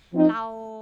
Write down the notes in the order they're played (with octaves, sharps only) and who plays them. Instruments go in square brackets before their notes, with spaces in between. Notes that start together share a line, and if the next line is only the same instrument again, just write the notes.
[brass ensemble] F3 C4 D#4